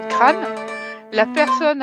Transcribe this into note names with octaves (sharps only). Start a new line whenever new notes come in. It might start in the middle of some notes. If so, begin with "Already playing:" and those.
Already playing: A3
C5
D5
E5
D5
D5
B3
D5
C5